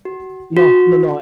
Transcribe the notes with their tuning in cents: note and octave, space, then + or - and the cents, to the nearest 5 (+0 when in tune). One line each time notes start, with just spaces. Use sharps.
F#4 +30
F#4 -30